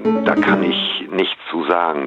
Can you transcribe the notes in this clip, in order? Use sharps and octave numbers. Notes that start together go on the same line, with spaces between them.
A3
C#4
G#3
D#4
G3